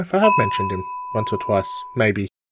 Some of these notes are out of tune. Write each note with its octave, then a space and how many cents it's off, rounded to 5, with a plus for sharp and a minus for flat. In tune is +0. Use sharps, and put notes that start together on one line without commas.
B5 +15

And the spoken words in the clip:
if I have mentioned him once or twice, maybe